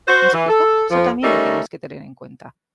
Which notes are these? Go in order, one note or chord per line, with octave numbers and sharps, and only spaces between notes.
F#4 C5
E3
A4
F2 F3
G3 A3 C#4 D#4 A4 A#4